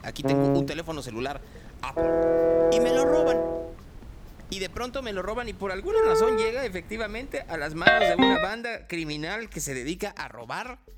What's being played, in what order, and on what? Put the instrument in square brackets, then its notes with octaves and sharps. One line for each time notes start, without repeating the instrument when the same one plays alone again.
[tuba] C#3
[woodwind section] G#2 B2 E3
[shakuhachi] A4
[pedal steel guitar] F#4 D#5 F5 G6
D5 D#5 F5
C4 A#4
D#5